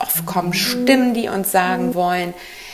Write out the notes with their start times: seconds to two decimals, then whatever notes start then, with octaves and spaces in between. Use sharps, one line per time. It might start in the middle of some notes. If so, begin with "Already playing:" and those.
0.14 E3
0.27 F#3
0.39 E3
0.52 G3
0.64 B3
1.65 B3